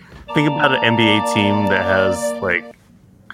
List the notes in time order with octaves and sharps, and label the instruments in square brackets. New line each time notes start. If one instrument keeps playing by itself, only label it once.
[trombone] A#3 [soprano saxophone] D5 [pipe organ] A5 A#5 D6